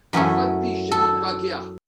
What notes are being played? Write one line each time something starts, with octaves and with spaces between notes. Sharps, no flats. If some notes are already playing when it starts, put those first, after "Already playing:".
F#2 E3 A3 C#4
A4